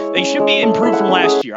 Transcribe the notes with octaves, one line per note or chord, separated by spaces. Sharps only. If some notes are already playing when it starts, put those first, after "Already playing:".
Already playing: G#3 E4 C#5
C#4
G#3
A3
E4 E5
F#5
C#4
G#4